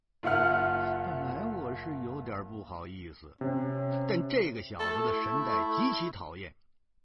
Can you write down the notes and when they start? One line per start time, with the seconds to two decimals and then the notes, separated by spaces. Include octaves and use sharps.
0.23 F#1 F4 E5 F#5 F6
3.41 C3 C#4
4.80 A3 A4
5.12 E4